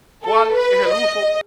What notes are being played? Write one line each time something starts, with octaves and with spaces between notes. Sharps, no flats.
A4
B4
D#5